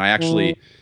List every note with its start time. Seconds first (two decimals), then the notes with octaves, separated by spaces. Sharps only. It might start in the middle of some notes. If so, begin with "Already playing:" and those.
0.19 E3